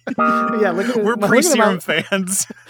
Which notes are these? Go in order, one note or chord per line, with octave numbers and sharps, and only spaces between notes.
A#3 G4 D#5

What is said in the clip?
yeah, look at We're my- pre looking at serum fans.